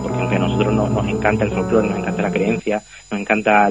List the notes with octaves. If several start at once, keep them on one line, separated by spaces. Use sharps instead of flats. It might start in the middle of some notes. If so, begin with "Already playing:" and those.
Already playing: C2 G#4 A#4
B2
C#2
B2
C#2
A2
A3
A2
F#3
A3 G#4 A#4
F3
A3
A3